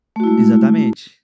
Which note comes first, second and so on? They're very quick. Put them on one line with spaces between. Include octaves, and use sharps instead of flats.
A3 F#4 E4 G#3